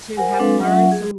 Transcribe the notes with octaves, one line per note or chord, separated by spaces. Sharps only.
A#4 C5 F#5 G#5
G#3 C4 D4 A4 B4 F5
F#3 C#4 F4 E5 F#5
G#4